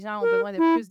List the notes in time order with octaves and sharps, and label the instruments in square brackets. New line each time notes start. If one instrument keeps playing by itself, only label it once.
[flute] A#4
E4